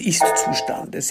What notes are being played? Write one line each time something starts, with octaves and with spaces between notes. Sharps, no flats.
A4 C5 D#5 E5 G5 A#5